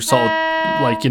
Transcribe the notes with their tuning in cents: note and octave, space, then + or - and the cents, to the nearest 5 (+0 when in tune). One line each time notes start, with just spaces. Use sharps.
E4 -45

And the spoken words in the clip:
sort of like, you